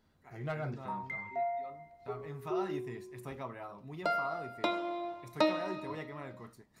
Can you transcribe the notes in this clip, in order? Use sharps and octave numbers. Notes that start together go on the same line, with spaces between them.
A#5
C7
F5
G#4
F#4
F5
F4
D#4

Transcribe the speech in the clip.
Hay una gran diferencia. Una variación. O sea, enfadada dices, estoy cabreado. Muy enfadado dices, estoy cabreado y te voy a quemar el coche.